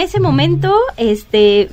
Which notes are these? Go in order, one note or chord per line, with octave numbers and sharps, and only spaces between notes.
B2
A#2
D3
C3
C#3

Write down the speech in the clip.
ese momento, este,